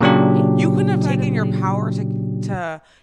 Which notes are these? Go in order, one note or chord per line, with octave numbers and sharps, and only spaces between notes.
A#2 C#3 F#3 D4 G4